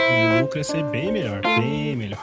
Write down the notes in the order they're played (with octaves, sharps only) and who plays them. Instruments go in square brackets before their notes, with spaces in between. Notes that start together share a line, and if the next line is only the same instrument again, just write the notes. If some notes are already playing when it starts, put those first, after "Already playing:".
Already playing: [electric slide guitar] E4 [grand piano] C5
[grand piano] C5
D4
C5
[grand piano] A3 [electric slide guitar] F4